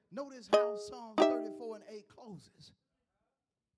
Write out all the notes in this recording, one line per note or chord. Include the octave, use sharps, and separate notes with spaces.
G#4 D#5
D#4 G4 E5